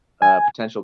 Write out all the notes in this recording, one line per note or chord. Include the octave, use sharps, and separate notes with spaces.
G#5